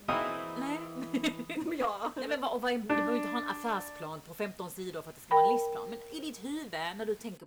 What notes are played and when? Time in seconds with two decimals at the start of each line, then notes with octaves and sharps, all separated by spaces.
0.09 E3 A#3 C4 D#4 E4 F#4 G#4 D#6
2.89 D4
5.31 A#4 G5 B5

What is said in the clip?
ingen själv. Nej. Jag... Nej men och vad du behöver inte ha en affärsplan på 15 sidor för att det ska vara en livsplan. Men i ditt huvud när du tänker